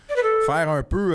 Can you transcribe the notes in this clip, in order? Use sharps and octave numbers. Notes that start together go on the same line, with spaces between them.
D5
B4
A4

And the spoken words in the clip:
faire un peu.